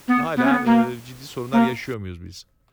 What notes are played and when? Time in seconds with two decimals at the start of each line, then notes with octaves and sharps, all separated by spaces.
0.08 B3
0.37 B3
0.45 C#4
0.51 B3
0.66 A#3
1.53 A#3